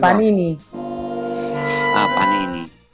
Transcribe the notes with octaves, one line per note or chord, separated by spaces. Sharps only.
G1 F4
A#4
D3 B5
C4 B4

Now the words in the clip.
Panini. Ah, Panini.